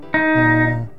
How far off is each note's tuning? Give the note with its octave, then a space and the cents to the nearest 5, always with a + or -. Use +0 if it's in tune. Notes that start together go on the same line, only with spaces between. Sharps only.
D#4 +15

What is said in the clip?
Eh,